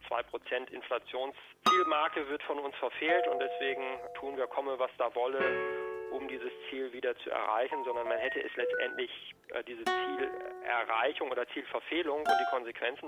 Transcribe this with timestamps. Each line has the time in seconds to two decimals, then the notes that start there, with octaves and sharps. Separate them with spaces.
1.66 D#6
3.09 B4 F5
5.40 F#4 A4 C#5
7.72 A#5
7.90 A#5
8.06 E5
8.25 A#6
8.60 B4
8.73 F#6
9.86 F#4
12.25 F5 G5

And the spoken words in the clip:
zwei Prozent Inflationszielmarke wird von uns verfehlt und deswegen tun wir, komme was da wolle, um dieses Ziel wieder zu erreichen, sondern man hätte es letztendlich äh, diese Zielerreichung oder Zielverfehlung und die Konsequenzen